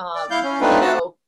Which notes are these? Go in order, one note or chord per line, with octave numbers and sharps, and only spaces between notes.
D5
E4 F5 G6
C#4
A3 C4 D4 D#4 F4 B4
F#4 A5